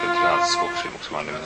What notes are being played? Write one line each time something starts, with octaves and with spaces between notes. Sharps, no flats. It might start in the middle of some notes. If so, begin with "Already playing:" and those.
Already playing: F4